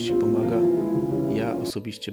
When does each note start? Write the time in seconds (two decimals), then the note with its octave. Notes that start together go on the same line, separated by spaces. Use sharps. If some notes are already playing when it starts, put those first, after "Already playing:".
Already playing: A#2
0.08 G3 C4 F4
0.26 A#2
0.43 F3 A#3 F4
0.60 E3
0.77 G#3 E4
0.94 C#3
1.11 E3 G3 C#4
1.28 G3
1.45 A#3 C#4 F4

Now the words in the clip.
się pomaga, ja osobiście